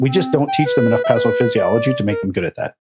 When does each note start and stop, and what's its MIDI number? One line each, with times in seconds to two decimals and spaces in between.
0.07 0.35 60
0.48 0.65 79
0.66 1.02 71
1.04 1.16 76
1.16 1.52 71
1.57 2.02 74
2.11 2.22 70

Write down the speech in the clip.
We just don't teach them enough pathophysiology to make them good at that.